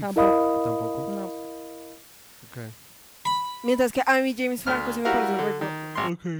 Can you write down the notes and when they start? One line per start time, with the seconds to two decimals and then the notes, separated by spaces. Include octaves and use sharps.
0.16 E4 A#4 D#5 F5 B5 D#6
3.25 B5
4.66 D2 F6
5.05 G3 E4 F#4 A#4 F5
5.39 D3
5.61 D#3
5.95 G#1 C6